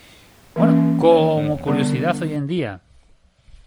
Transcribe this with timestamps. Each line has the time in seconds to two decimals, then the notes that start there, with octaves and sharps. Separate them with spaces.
0.56 E3 A#3 C#4
1.11 C#5
1.67 D3 G3 B3 D4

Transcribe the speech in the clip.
Bueno, como curiosidad hoy en día,